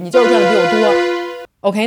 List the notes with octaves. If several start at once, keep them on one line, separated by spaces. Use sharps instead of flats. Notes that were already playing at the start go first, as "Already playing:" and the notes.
F4 B4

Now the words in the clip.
你就是赚的比我多，OK？